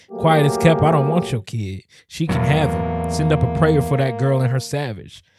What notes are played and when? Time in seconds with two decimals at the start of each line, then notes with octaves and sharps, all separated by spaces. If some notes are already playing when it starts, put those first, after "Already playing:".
0.12 F#3 A3 A#3 G4 G#4
2.29 E2 A2 F#3 A#3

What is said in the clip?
Quiet is kept, I don't want your kid. She can have him. Send up a prayer for that girl and her savage.